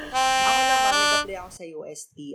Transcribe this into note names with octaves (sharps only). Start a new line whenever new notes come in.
C4
D4